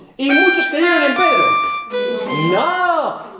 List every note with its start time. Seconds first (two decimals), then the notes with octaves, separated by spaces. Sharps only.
0.29 G5
0.81 F4
1.17 D6
1.91 B4
2.28 C6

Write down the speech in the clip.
y muchos creyeron en Pedro. ¡No!